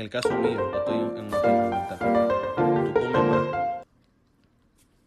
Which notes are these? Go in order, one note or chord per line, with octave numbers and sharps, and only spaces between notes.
A#4
A#2 F3 C4 G4
A#4
C5
D5
A#2 F3 C4
D5
A#2 G3 A#3 F5
G5
A#2 G3 A#3 F5
D5
C5
C5
D3 F3 A#3 F4
G4
A#4
D3 F3 A#3 C5
C5
F5